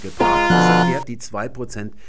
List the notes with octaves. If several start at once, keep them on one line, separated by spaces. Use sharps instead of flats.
G#3 F4 A#5
B2 D3 F3 F#6